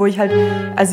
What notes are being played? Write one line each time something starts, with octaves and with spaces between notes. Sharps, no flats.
G#2 G3 G#4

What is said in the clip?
wo ich halt, als